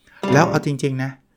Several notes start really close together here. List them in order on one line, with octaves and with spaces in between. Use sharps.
G3 C#3 A#2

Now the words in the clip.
แล้วเอาจริง ๆ นะ